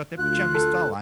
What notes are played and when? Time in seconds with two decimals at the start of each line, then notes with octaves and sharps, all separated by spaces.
0.18 D2 F4 F#6
0.55 A4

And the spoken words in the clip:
eu até tinha visto a